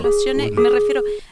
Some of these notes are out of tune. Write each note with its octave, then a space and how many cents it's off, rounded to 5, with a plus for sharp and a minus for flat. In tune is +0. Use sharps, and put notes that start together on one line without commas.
G#4 -10
G#4 +10